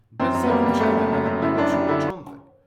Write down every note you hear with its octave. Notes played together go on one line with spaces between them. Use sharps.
F#2 C4
F#2
B3
G3 A#3
G3
F#2 A3
F#2
F#2
F#2
F#2 E4
F#2 D4
G3
D3 E4